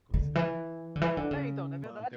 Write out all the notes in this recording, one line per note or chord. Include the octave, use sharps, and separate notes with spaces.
D3
E3
D3
E3
D3
C#3